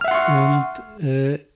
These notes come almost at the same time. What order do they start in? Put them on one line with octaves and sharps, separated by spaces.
F6 E5 F#5 C6 C#6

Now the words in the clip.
und äh,